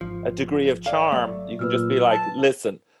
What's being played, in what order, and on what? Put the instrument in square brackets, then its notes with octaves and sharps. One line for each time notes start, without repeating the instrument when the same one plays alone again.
[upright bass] G#1 D#4 [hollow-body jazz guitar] F3
[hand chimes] A4 D5 E5 [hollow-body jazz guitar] F5
[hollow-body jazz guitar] F#3 A3
[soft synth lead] A#2 [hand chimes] B4 E6 F6
[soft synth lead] A5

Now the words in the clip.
a degree of charm, you can just be like, listen,